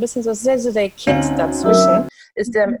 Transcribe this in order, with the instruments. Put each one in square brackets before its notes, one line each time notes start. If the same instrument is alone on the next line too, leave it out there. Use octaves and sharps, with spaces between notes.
[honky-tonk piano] D2 C4 F#7 [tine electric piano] C#4 D#4 [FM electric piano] F5
[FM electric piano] F#3 A#4 [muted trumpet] E5